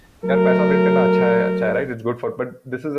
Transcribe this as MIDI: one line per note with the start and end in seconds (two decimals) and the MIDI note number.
0.25 1.86 54
0.25 1.86 57
0.25 1.86 70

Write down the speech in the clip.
यार पैसा प्रिंट करना अच्छा है अच्छा है right it's good for but this is